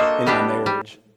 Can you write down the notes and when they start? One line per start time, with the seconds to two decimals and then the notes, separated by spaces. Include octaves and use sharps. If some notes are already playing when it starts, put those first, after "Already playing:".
Already playing: A#3 D4 F#4 A4 C5 D#5
0.27 G3 B3 D4 G4
0.66 G3